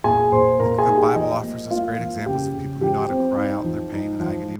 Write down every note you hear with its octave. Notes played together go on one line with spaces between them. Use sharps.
A#2 G#4 G#5
A#2 C5 C6
A#2 A#4 A#5
G#4 G#5
D#4
G4 G5
F3 D#5
A#3
A#3 F4 F5
F3
C#3 G4 G5
C#3
F3 G4 G5
C4
D#4
F3
D#4
F3